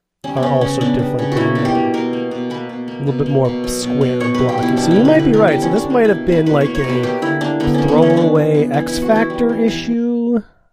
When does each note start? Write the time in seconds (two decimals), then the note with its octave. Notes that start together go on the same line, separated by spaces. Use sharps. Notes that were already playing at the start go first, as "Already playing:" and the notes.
0.24 G3 C#4
0.37 B3
0.43 C#3 C#4
0.61 C#3 C#4
0.81 B3 D4
0.99 G3
1.19 C#3
1.32 F#4
1.37 A#3 E4
1.55 B2
1.65 G4
1.75 A#3
1.94 B2 A#4
2.13 A#3
2.31 B2
2.50 A#3 B4
2.69 B2
2.88 A#3
3.07 B2
3.26 A#3
3.45 B2
3.64 F#3
3.82 B2
4.01 B2
4.20 B3 C#5
4.35 F#3 B4
4.49 G4
4.58 B2 E4
4.77 G3 D4
4.91 D3 E4
5.05 B4
5.15 D3 B4
5.33 B3 A#4
5.48 G3 G4
5.62 C#4
5.71 D3 D4
5.90 A#3
6.05 B2 E4
6.28 A#3 B4
6.46 B2 B4
6.61 C#5
6.66 A#3
6.75 C#5
6.84 B2
6.89 B4
7.03 A#3 G4
7.22 D3 E4
7.41 A#3 D4
7.60 D3 B3
7.74 A#3 C#4
7.88 B3
7.98 D3 C#4
8.10 C#4
8.16 B3 D4
8.35 E3
8.55 B3
8.73 E3 E4
8.88 B3 E4
9.02 F#4
9.11 E3 E4
9.30 G3
9.49 E3
9.68 E3